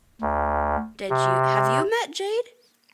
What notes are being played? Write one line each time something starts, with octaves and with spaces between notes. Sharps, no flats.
D2
C3